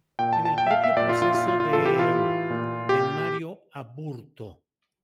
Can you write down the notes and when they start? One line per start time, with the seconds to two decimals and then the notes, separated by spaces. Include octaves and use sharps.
0.19 A#2 G5
0.33 A5
0.45 A5
0.58 G5
0.67 E5
0.71 F5
0.84 E5
0.97 A#2 D5
1.09 F4
1.22 F4
1.35 F4
1.48 F4
1.60 F4
1.73 A2 E3 A4
1.86 G4
1.99 F4
2.50 A#2
2.89 G4